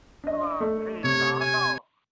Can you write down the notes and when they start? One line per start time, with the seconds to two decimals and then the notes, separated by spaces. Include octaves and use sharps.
0.24 D4 D#5
0.60 A3
1.04 C3 C#5
1.41 G#5